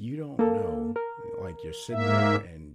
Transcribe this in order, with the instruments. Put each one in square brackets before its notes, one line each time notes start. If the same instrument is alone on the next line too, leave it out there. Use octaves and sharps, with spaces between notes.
[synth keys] A#3 A4
A#4
[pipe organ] G#2 A#3 E5